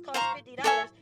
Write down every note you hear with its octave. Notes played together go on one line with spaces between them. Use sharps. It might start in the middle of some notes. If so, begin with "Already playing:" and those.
C5 F5 A#5 C#6
A4 C#5 E5 G#5